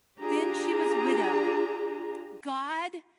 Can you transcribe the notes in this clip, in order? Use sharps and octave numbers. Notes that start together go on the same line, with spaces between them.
D4 F4 G4 G#4 A#5